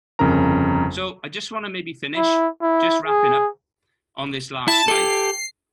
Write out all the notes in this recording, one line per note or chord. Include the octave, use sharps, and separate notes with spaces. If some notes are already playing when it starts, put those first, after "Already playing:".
G1 F2 C#3 C#4 A#4 A#5
E4
E4
G#4
E4 A5
G4 A4 C7